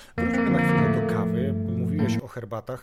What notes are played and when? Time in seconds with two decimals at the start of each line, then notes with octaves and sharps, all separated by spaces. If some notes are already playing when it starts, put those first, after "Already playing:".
0.18 F2 A#3
0.34 C4
0.38 A#3
0.47 D3 F3
0.59 A#3
0.69 A#3
0.78 A2 A3
1.09 F3
1.39 G2
1.69 F3
1.99 A2 A#3